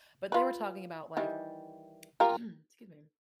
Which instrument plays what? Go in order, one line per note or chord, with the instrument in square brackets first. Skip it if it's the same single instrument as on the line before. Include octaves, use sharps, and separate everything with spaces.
[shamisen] F4 B4
D#3 E3 G3
F4 G4 A#4